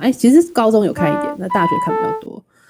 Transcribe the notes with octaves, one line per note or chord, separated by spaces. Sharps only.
D4
B5
A4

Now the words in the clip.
哎，其实高中有看一点，那大学看比较多。